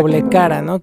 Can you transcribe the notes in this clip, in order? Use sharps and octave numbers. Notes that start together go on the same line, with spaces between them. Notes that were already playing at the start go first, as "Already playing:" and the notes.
A3 C4
G#3 B3